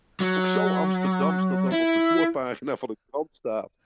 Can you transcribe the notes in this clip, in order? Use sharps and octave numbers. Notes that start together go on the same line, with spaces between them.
F#3
E4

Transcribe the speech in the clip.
Vond ik zo Amsterdams dat dat op de voorpagina van de krant staat.